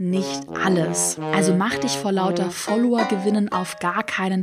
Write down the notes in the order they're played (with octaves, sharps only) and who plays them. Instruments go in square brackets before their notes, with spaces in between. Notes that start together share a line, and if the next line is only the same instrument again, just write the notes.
[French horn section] C#3
E2
F2
D#3
C#3
F3
[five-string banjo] G#3 A#4
C4 D4 F4 F#5 B5
C#5 D#5 G#5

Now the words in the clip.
nicht alles. Also mach dich vor lauter Follower gewinnen auf gar keinen